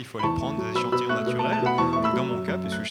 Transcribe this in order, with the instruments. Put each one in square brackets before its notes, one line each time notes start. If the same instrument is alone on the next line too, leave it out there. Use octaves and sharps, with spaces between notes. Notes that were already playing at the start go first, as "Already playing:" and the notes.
[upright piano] B5
E2 A5 C#6
A3
F#3
B2 B5 E6
B2 B5 E6
A3 C#6 F#6
B2
A5
A3
A5
B2 F#5 B5
E2 A5 C#6
A3 C#6
B5 E6
F#3
F#2
F#2
A3
F#6